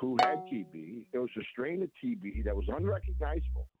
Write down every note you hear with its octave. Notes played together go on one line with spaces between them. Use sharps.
F#3 F#5
B1
G2
B1